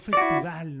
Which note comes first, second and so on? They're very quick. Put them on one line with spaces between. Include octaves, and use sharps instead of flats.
D5 F#4 E4